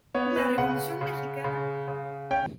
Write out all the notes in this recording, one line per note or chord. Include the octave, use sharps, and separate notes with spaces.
B3 C#5
B4
C#3 F#5
C#3
C#3
C#3
C#4 G5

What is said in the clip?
la Revolución Mexicana